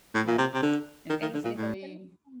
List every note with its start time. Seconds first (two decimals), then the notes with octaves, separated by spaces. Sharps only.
0.15 A2
0.27 A#2
0.38 C3
0.54 C3
0.62 D3
1.10 D#3
1.22 D#3
1.34 D3
1.45 A#2
1.57 A2